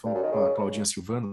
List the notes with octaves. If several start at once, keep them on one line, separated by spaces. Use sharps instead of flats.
G2
F#2
D#3
C#3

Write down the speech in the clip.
falando com a Claudinha Silvano,